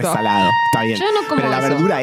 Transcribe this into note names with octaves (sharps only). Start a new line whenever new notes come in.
A#5
A4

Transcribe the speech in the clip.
es salado. Está bien. Yo no como Pero la eso. verdura